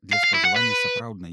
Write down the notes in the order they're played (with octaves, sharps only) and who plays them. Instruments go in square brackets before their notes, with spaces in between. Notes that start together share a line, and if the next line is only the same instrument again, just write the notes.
[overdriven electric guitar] F5
F5
E4
F#5
B4